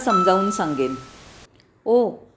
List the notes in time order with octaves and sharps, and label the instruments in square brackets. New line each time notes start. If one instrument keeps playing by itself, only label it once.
[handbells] E6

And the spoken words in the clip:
समजावून सांगेन. ओ